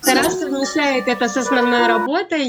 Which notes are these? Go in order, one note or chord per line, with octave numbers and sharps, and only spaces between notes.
F#4
D5 A#6
A#4 B4 D5
F4 A#5 B5 F#6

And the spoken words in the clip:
Тарас совмещает это с основной работой.